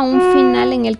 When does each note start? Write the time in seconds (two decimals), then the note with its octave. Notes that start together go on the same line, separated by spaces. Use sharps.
0.13 F#4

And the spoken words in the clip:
un final en el